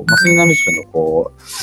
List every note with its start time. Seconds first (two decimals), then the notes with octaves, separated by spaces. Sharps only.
0.09 F#6
0.18 G6
0.27 C#7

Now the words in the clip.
杉並区のこう、